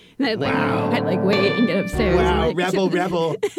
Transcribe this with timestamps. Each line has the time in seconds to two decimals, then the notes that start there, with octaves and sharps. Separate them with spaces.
0.45 A2 D3 F#3 A#3 C4
1.33 D5
1.93 C#2 D#3 F#4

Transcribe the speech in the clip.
and I'd like Wow. I'd like wait and get upstairs. and, Wow, like, rebel, rebel.